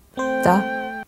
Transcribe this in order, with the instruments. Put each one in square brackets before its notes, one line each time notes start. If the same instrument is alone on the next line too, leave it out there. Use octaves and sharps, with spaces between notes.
[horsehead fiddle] A3 G5 [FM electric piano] C4 C5